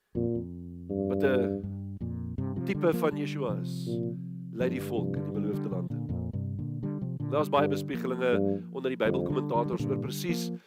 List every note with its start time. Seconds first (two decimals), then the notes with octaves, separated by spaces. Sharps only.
0.15 F2 A#2
0.35 F2
0.90 G2
1.63 G2
2.01 F2 A#2
2.38 G2 C3
2.56 C3 F3
2.75 D3 G3
2.93 F3 A#3
3.12 D3 G3
3.49 C3 F3
3.87 A#2
4.60 G2 F3 A#3
4.79 D3 G3
4.90 G3
4.97 C3 F3
5.15 D3 G3
5.34 D3 G3
5.53 D3 G3
5.71 C3 F3
5.90 A#2 D3
6.09 F2 A#2
6.33 G2 C3
6.59 A#2 D3
6.83 D3 G3
7.01 C3 F3
7.20 A#2 D3
7.39 D3 G3
7.57 G2 D3 G3
7.94 F3 A#3
8.31 G2
9.05 F2 D3 G3
9.30 D3 G3
9.54 D3 G3
9.65 G3
9.72 F3
9.79 G2 A#2 D3
10.05 D3 G3
10.29 F3 A#3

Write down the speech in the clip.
Wat 'n tipe van Yeshua is, lei die volk in die beloofde land in. Daar's baie bespiegelinge onder die Bybelkommentators oor presies